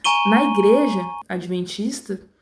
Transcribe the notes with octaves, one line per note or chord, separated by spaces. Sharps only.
G#5 A#5 C#6 D#7 G7